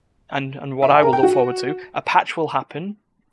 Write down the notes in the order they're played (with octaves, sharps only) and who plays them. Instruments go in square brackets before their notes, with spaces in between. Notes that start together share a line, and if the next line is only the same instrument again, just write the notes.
[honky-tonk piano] E5
G#5
A#4
G5
F#4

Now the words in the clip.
and and what I will look forward to, a patch will happen,